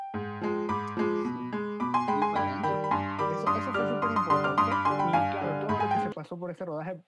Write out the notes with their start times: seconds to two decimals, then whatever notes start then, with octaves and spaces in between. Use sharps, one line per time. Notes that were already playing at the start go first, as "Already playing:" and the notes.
Already playing: G5
0.14 G#2
0.41 F3 G#3
0.69 G#2 B5 D6
0.97 F3 G#3
1.25 B2
1.52 G#3
1.80 B2 B5 D6
1.94 G#5 C6
2.08 G#3 G5 B5
2.22 G#5 C6
2.36 G2 G5 B5
2.63 D#3 G3 G5 B5
2.84 B5
2.91 G2 G#5 C6
3.19 D#3 G3 B5 D6
3.46 G2 C6 D#6
3.74 D3 G3 D6 F6
4.02 G2 C6 D#6
4.16 C6 D#6
4.30 D3 G3 C6 D#6
4.44 D6 F6
4.58 G2 C6 D#6
4.71 B5 D6
4.85 D3 G3 G#5 C6
4.99 G5 B5
5.13 G2 F5 G#5
5.41 D3 G3
5.69 G#2 B5
5.80 G#5
5.91 G5
5.96 G#3